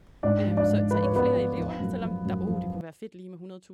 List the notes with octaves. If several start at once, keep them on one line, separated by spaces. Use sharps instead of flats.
G#2 D4 D5
F3
D4 D5
G#2
F3 B4
C#5
F3 B3 B4
F3
F3
F#2
F3
F#2
F3